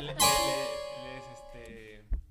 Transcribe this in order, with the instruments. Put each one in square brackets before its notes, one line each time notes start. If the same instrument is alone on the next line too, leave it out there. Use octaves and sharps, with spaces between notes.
[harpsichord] C#5 D5 G#5 B5 C6